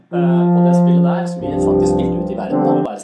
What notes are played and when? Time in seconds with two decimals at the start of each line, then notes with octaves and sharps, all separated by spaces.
0.13 F3
1.40 C2 G2 F3
2.49 D3 F3 G3 B3 C4 D4